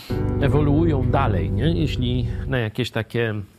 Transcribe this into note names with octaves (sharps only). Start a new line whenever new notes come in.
D1 G1 G2 B2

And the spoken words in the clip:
ewoluują dalej. Nie? Jeśli na jakieś takie